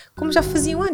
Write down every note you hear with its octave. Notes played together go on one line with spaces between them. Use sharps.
F#2 F#4
G1
F#2